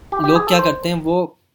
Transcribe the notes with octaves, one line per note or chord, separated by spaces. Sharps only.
G4
G4
G#4
A4
C5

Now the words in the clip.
लोग क्या करते हैं वो